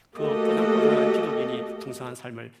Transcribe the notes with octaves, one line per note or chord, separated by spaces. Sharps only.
A3 A#3 F#4 G4 A4 D#5